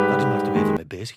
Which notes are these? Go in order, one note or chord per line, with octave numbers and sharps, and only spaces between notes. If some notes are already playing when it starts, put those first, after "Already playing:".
Already playing: G#2 G3 G4 B4
D#3 G#3